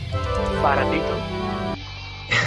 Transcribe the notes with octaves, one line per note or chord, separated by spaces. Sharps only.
G2 C5 E5
B4 D5
G3 A4 C5
G4 B4
G2 E4 G4
G3
E3 E4
F#4
A2
E4 G4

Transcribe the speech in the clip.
Baratito.